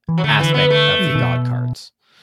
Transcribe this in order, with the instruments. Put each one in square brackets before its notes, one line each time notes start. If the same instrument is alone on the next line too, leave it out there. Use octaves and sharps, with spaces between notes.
[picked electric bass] E3
[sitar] F#3
[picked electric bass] D3 [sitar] A3
[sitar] E3
B3
A3
[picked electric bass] B2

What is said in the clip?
aspect of the Mhm. god cards